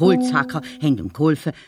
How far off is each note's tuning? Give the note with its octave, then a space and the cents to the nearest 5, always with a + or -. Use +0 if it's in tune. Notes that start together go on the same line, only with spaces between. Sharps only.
B3 +35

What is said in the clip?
Holzhacker haben ihm geholfen,